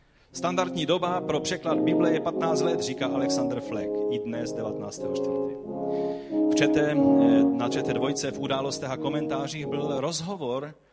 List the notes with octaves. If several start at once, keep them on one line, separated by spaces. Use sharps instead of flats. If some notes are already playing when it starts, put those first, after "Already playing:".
C3 F3 C4
C3 D#3 F#3
C3 F3 A#3 D#4 G#4
F3 G#3 C4 F#4
F#2 D#3 F#3 C#4
C#3 G#3 D#4 G#4 C5
C3 D#3 G#3 C4 D#4
C3 F#3 C#4 G#4 C5
F2 C#3 F3 G#3
C#3 G#3 D#4
F#2 D#3 A#3 C#4
C3 D#3 G#3 C#4 F#4
F#2 D#3 G#3
D#3 A#3 D#4 A#4
G#2 F3 A#3 C#4 G#4